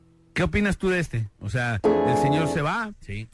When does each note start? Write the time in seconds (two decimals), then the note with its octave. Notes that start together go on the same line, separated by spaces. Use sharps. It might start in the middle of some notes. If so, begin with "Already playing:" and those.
1.84 F2 E3 A3 D4 G#4 G#5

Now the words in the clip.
¿qué opinas tú de este? O sea, el señor se va Sí.